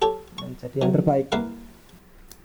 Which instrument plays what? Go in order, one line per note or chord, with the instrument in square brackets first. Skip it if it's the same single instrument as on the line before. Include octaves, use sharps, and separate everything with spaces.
[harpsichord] G4 A4 C#5 G5
C#6
D#3 F#3
C2 A#3 E4 B4 F5 F#5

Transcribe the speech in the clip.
dan jadi yang terbaik.